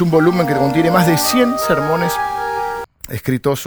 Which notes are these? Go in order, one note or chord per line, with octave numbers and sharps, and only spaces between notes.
G4
A#3
D4
A#3
D4
G4
D#5
D#5
A#4
G#5
G4
G#5
A#4
G4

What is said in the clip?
un volumen que contiene más de 100 sermones escritos